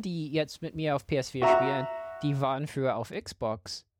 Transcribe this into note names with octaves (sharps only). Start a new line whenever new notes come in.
F#4 E5 A#5